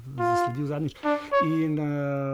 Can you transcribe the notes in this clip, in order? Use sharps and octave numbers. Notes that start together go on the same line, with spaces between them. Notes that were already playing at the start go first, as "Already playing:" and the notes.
F4
D4
C#5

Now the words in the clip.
zasledil zadnjič. In uh,